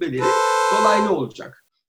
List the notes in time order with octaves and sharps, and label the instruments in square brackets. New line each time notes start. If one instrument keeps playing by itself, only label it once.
[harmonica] A4 B4 C5